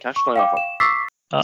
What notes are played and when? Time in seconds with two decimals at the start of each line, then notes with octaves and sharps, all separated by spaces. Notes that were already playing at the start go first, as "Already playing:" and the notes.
0.16 C#6
0.36 F5 G5 D6
0.57 E7
0.80 C#6 D6 E6 A6 B6 C7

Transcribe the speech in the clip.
cash nå, i hvert fall. Ja.